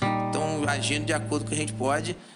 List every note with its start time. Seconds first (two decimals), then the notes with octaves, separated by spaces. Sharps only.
0.02 A#2 G3 D#4
0.64 A2